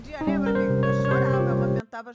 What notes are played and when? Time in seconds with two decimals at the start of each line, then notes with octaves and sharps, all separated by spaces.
0.21 D#4
0.27 G3 C#4
0.46 A#4
0.55 C5
0.70 C3
0.83 C#5
1.05 C#5
1.11 C3 C5
1.33 G4
1.40 F4
1.53 G3